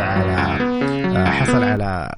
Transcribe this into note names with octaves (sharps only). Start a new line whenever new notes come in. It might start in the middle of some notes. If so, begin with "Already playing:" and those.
Already playing: A1
F#3
C#2
B3
C#3
F#3
C#2
B3